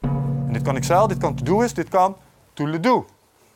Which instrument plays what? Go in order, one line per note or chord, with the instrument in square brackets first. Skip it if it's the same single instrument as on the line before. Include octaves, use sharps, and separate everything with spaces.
[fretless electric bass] A#1 C#3 A#3 B3